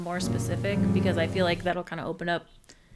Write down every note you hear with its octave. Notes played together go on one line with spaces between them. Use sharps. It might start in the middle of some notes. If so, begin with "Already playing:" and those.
G1 F#2 A#2 A#3
F2 G#2 C#3 F3 G3